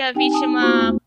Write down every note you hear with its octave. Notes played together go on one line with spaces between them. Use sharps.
C4 D#4 G4 G5 G#5
G#5 A5 D#6
D#4
A#3 B3 F4 F#4 C5 C#6
E2 A3